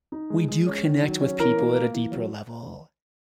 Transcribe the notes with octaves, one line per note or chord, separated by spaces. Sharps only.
D#4
G#3
G#3
C#4
D#3
F#3
C#4
E3 A#4
A#3
A#3
E3
F#3